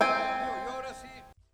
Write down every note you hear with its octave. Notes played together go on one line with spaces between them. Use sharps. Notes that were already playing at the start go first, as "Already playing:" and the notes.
C4 G5 G#5